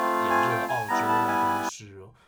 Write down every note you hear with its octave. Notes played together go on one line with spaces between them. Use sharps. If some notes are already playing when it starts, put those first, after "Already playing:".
Already playing: A3 C4 F4
G#5
G5
G#5
G3 B3 E4 A#5
A5
G#5
G#5